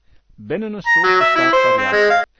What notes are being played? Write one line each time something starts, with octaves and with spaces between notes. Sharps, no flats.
A#5
F#3
E5
E4
C5
C4
G#3
F5